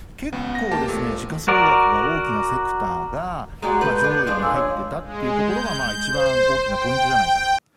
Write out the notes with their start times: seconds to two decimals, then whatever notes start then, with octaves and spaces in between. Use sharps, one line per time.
0.33 C#2 B3
0.55 A#6
0.71 D#2 A#3 G4 A5
0.88 E1 A#2 A3
1.07 A#1
1.48 F#4 A#4 D5
3.62 G#3 F#4 G4 D5 A#5
3.81 A4 B4 G6
4.04 B3 D4
4.27 F2 G#3 D4 C6
4.42 A4 G#5 E6
4.55 C#5
5.04 G#3
5.44 G6
6.09 C5
6.67 G5